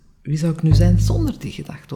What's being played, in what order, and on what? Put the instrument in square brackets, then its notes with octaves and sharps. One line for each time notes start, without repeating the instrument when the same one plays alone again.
[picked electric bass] G#1